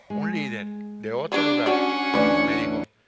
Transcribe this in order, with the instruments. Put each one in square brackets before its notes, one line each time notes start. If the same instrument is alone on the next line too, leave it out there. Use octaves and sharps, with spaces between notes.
[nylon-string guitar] G#3
[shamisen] G3 C#5 D5 [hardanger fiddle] D4
[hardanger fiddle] C#4 F#5 [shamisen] F#4 D5
[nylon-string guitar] D2 E3 D4 [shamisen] B4 D5